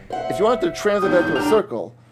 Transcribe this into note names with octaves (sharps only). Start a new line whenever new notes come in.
C5 E5 F#5
D#6
G2 E3 B3 G4 G6
D4 G4 A5 A#5 F6 F7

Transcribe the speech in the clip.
If you want to translate that to a circle,